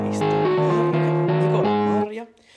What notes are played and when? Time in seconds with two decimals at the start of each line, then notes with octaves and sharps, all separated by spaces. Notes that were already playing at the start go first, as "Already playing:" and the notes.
Already playing: G#2 A#4
0.21 D#3 G#4
0.45 F#4
0.57 D#3
0.69 F4
0.93 D#3 F4
1.28 D#3 F#4
1.63 G#2 G#4